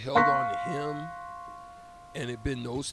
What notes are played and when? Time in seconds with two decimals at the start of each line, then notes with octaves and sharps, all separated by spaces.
0.15 F5 C6 C#6 F#6 A#6 B6